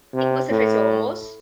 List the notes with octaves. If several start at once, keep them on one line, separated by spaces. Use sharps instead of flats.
C3
A2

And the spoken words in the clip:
você fez seu almoço?